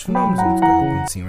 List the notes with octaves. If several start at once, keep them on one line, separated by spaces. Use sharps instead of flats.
F#3
G5 B5
F#3
F#5 A#5
E4
E3 F#5 A#5
C#3